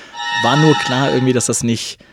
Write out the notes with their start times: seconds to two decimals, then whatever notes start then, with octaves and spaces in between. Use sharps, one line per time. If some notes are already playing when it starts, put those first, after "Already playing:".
0.15 G#5 A#5 E6 F#6 A6 A#6